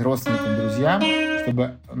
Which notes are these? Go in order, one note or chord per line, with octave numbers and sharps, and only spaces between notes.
C#4
D#4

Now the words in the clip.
родственникам, друзьям, чтобы,